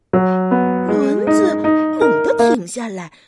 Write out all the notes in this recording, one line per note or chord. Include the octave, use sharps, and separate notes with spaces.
F#3
B3
G#3
D#4
D#4
A#4
A#3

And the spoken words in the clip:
轮子猛地停下来，